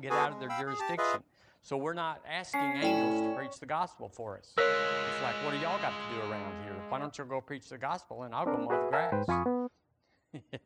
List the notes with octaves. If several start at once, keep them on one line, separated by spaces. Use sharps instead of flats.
B3 F#4 G#4 A4 B4 G#5
G#3
F5 G5 B5 E6
G#4
G4 A5
F4 G#4 B4 D#5 E5
C#4 C7
A2 D5 G5 E7
G#3 F4 A#4 C#5 E6 F#6 B6
C4 D4 A#4
F#4 G#4 B4 E5 G#5
A#4 E5 F#5 G#5 A5
G#2 B4 C5 G5
F2 F4 G#5 B5 C#6 D#6
B3